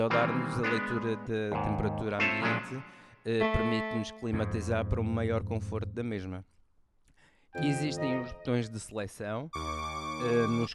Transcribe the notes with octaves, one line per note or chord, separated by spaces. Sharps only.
D#3 E3 G3 A#3 C4
G#3 B3 D4
D#2 G#2
A3 C4 F4 A4 C#5 E5
A#2 F3 F#3 G#3 C#4 D4
A3
F2 G#2
F2 G#2 D#3 G5
D#5 A#5
D#2 C#6 D6